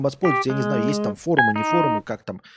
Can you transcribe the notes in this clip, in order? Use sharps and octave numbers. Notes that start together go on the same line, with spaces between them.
G4
G#3
G#5
D#4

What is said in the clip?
воспользоваться, я не знаю, есть там форумы, не форумы, как там